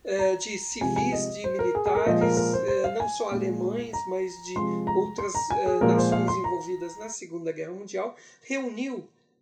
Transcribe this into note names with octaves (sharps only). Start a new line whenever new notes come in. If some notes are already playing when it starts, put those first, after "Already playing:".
A#5
C3 F3 G#3 G#5
G#5
D#5
C5
A#4
G#4
G#4
A#4
A#2 F3 G#3 D#5
A#4
A#4
C5
C5
F5
G#5
A#2 G#3
A#5
C3 F3 G#3 C6
A#5
C6
A#5
G#5
G#4
A#2 F3 G#3 A#4
C5
F5
C6
A#5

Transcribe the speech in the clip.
de civis, de militares, não só alemães, mas de outras uh, nações envolvidas na Segunda Guerra Mundial, reuniu